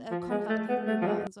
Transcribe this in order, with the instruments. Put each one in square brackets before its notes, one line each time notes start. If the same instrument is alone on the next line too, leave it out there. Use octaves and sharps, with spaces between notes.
[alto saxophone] F3
G#3
A3
B3
A3
F3
G#3